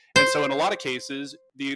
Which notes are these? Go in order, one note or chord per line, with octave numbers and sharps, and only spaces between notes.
C5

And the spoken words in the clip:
And so, in a lot of cases, the